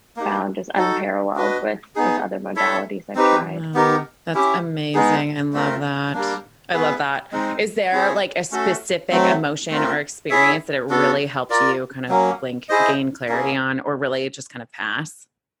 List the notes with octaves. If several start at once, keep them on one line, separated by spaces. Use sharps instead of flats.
A#3 D#4 G4
D#4 F#4 A4
D4 F#4 B4 D#5
B3 D#4 G#4
E4 A4 C#5 E5
C4 D#4 G4 B4
B3 D#4 G4 A#4
C#4 E4 G4
G#3 B3 D#4 G#4
A3 C4 F4 A#4
G3 A#3 D4
B3 E4 G#4 B4
G#3 C4 D#4
C4 E4 G#4 C#5
A3 C#4 F#4 A4
F#3 A3 C4
A3 C4 F4 A#4
E4 G#4 C#5 E5
B3 D4 F#4 A4
F4 A#4 D5
F#3 A#3 C#4
E4 G#4 C5 D#5
A#3 C#4 E4 G#4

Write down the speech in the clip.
found is unparalleled with with other modalities I've tried. Oh, that's amazing. I love that. I love that. Is there like a specific emotion or experience that it really helped you kind of link, gain clarity on or really just kind of pass?